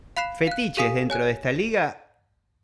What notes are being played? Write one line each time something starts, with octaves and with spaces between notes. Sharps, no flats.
F5 B5 F#6 C7 E7
F5 F#6
G4 A4 F5 G#5 D#6 B6
C#5 G#5 F#6